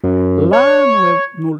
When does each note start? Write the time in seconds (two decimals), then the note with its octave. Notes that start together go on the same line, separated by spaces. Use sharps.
0.04 F#2
0.53 C#5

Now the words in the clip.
Lá no, no,